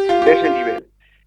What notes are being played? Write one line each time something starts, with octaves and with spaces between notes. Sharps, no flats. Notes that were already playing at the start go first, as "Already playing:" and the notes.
Already playing: G4
F4
G4
F4
F4